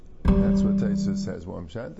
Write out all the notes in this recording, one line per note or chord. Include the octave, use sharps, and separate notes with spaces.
E3 G3